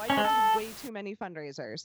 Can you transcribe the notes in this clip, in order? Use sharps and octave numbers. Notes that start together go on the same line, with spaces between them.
C#4
G#3
A4